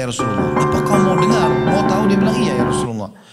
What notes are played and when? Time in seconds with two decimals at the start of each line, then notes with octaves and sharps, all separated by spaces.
0.19 C3 D6
0.38 D2
0.56 D2 C6
0.75 D2
0.93 D2 D6
1.12 D2
1.18 C6
1.30 D2
1.42 A5
1.49 C3
1.67 D2 G5
1.86 D2
2.04 G3
2.22 D2
2.41 G3
2.59 D2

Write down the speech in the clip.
ya Rasulullah. Apa kau mau dengar? Mau tahu? Dia bilang, iya ya Rasulullah.